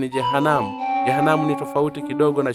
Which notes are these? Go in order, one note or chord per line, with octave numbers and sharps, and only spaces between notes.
A#5
B3 B5
C4 A5
C#4 G5
D4